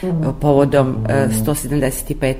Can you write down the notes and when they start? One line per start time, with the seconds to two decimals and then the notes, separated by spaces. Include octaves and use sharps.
0.03 F#3
0.10 E3
0.17 D#3
0.57 C#3
0.76 C3
0.96 A2